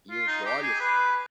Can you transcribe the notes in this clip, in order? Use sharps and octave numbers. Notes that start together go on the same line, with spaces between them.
F4
D#4
G4
G#4
B4